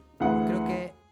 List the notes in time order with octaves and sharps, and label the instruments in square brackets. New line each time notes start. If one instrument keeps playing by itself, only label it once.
[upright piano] D2 E3 G#4 F#5